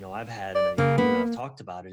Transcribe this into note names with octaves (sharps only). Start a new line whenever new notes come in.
D5
C#3 A#3
A#3 B3